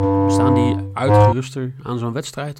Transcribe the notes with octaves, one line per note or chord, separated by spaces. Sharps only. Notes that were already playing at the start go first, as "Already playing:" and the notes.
Already playing: G2
G#2